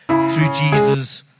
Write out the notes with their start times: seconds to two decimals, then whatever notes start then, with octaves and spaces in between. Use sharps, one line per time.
0.09 C#3 E4
0.41 C#4
0.72 G#3 G#4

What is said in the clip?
through Jesus